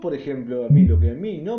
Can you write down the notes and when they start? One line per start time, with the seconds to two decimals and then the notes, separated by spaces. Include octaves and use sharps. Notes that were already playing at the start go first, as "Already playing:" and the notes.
0.70 D3
0.78 F#3
0.86 E2